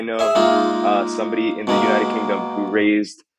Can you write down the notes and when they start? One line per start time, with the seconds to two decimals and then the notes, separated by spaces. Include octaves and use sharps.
0.19 G#4 E5
0.35 G#3 A#3 D#4 F4
1.67 B2 G#3 A#3